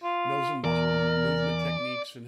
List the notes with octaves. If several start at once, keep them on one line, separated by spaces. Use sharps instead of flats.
F4
E2 A#4 D5